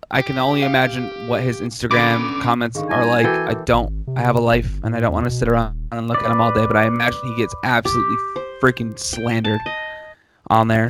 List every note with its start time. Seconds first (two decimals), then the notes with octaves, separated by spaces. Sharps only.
0.15 G4
0.62 F5
1.91 D3 B3 C#4 B5 D6
2.75 D3 D#3 G#4 F5 C#6
2.89 G3 D4 E4 G#5 A5 A#6
3.24 E3 A#3 F#4 A4 A#4 G5 D6
3.73 G#1
4.07 C3
4.53 G1
4.84 A2
5.09 E2
5.23 B2
5.42 D#1
6.14 B4 D5
7.85 G4
8.36 C5
9.13 G5
9.44 A5
9.66 D#5